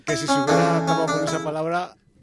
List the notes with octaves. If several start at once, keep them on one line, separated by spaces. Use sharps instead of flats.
E4
C#4
C#3 E3 A3 D4
C#4
D4
E4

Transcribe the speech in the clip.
Que si se hubiera acabado con esa palabra,